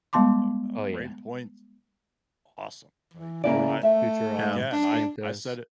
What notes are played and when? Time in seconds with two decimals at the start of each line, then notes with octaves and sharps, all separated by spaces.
0.13 G3 G#3 B3 A5 C6 D6
3.14 E3
3.44 C#3 A#3 E4 D5
3.83 A3 E5
4.72 D4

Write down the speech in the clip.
Uh, Oh, yeah. Brayden Point's awesome. Like Point, I Kucherov, again, I, I said it.